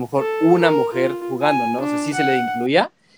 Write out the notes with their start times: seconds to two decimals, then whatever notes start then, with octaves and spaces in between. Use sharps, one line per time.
0.18 A4
0.60 A#4
0.93 F4
1.42 G#5
1.81 D4
2.14 F#5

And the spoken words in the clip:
mejor una mujer jugando, ¿no? O sea, sí se le incluía.